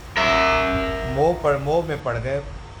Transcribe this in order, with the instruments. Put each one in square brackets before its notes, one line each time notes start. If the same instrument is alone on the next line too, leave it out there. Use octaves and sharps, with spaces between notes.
[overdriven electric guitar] A#4 E5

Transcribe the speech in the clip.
मोह पर, मोह में पड़ गए